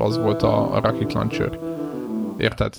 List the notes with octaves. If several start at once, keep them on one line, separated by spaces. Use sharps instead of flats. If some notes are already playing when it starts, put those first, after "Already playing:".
E3
D3
C3
E3
D3
E3
E3
D3
B2
A2
G2